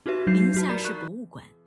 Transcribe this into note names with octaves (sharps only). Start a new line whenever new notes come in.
D#4 F#4 G4 B4 E5
F#3 D#4 G6 C7
F#3 F#4 A5
A#4 D5 A#5 B5
C#6 F#6